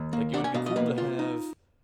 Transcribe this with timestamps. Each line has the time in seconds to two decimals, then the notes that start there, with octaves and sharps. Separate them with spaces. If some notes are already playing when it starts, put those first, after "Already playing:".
Already playing: D#2
0.13 A#3
0.34 D4 F#5
0.44 G#5
0.54 B2 F5
0.66 D#5
0.76 A#3 B4
0.98 F4
1.19 D#4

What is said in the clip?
Like it would be cool to have,